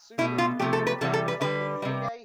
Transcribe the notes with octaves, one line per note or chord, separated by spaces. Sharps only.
B2 A3 E4
F4
C3 F3 A3 G4
A4
B4
C3 E3 G3 A4
A4
B4
D3 G3 B4
C3 G3